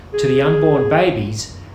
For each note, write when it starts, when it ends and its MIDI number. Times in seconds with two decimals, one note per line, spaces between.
0.14 1.06 68